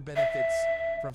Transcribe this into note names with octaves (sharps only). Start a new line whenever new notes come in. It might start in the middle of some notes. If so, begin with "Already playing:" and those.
E5